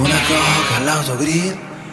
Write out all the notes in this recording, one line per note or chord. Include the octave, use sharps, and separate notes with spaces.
F#3
B2
D3
C3
C#3